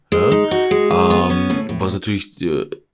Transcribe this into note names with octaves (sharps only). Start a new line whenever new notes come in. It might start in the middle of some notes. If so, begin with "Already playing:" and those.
G#3
D#4
F#4
G#3
B4
B3
C#4
A2
A2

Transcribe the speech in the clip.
Ja. Ähm, was natürlich, äh,